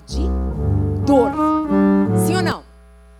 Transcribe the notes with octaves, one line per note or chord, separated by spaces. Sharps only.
C2
D2 G2
C#4
D#4
G3 D4
A2 F#3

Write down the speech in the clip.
de dor. Sim ou não?